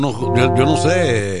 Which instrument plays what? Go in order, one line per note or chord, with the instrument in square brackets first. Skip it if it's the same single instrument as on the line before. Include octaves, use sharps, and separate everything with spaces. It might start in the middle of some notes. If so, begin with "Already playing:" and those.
[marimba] G2 [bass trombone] F3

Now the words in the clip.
no, yo, yo no sé.